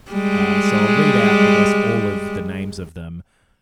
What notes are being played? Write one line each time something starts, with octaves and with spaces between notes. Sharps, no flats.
G3 G#3